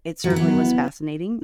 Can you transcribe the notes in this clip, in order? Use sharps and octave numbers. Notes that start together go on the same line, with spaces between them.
F#3
E4
B3